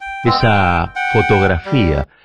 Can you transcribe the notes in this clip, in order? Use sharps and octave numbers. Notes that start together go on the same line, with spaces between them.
G5
G#3 B3 C4
G5
F#5 G5
G3